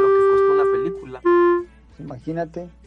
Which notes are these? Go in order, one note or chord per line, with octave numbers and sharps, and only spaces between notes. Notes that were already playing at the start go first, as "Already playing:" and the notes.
Already playing: G4
F4